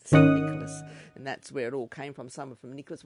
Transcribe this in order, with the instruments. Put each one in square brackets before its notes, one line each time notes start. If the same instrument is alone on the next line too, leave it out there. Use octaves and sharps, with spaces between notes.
[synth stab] G#1 D#3 C#4 D#5 F#5 D#6